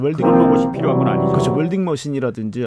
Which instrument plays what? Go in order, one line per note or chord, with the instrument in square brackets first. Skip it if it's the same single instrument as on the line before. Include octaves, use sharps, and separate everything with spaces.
[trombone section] C2 D#3 F3 A#3 C4
C3 E3 F#3 G3